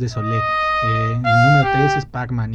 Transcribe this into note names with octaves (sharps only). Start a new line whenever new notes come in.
D#5
F5
G4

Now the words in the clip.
de Solé. Eh, el número 3 es Pac-Man